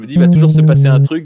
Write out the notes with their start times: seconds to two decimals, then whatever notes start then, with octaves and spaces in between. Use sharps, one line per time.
0.16 F3
0.35 D#3
0.54 D#3
0.74 C#3